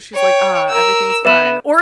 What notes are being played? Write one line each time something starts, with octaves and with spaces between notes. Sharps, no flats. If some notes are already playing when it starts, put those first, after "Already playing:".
C#5 G5
A#4 E6
B3 B4 E5 E7